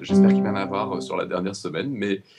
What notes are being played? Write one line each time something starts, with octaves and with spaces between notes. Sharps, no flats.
C3 G3